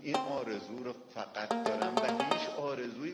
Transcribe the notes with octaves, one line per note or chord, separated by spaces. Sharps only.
C4
A#3
A3
F#3
A3
A#3
C#4
D#4